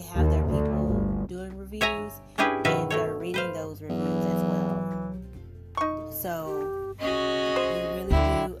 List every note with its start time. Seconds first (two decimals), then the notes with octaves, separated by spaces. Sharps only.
0.15 D#2
0.48 D2
0.85 G1
1.81 C#5 E5 G#5 A#5
2.38 C#4 D4 E4 G4 G#4 B4
2.65 B2 D#3 F#3 B4 E5 F5
2.90 B2 A3 C#5
3.34 B4 C5 F5
3.90 E2 E3 F#3
5.77 D#4 C#6
6.46 G4
7.00 C#4 F#4 G#4 D#5
7.56 C5
8.11 D2 D3 E4 G5